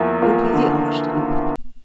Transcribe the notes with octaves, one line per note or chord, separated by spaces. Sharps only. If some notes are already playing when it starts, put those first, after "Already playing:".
Already playing: E2 F3 A#3 E4 F4 E5
A#3 F4
D3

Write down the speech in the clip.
und wie sie aufstand.